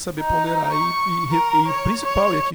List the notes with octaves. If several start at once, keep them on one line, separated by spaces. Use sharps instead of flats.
D#4
C#6
A#4
C#5
C#5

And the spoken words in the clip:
saber ponderar e, e, e principal, e aqui